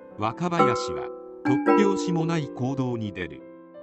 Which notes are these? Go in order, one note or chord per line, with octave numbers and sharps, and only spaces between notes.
F#4 B4 G5 D6 E6
D4 G#5
D4 F4 A#4 G5 B5